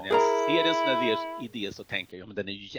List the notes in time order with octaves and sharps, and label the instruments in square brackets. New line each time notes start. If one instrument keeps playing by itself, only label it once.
[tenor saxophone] E4 [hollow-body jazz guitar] G#4 A#4 A#5